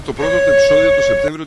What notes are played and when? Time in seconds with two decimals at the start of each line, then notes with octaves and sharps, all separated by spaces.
0.18 C#5